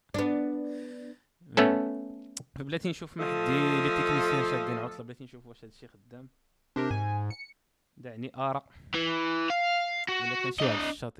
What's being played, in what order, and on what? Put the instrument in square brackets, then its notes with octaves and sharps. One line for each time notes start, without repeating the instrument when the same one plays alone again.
[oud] B3 D4
[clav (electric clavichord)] A3 B3 C#4 A4
[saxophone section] F3 A3 A4 D#5 F5
[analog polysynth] C3 G4 A#4 [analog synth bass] D4
[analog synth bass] G#2 [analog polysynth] G#5
[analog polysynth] C#7
[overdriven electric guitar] E3
F5
F#4
D4 D#5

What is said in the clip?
مي بون. فبلاتي نشوف ما حدي لي تكنيسيان شادين عطلة بلاتي نشوف واش هادشي خدام. دعني ارى إلا كان شي واحد في الشاط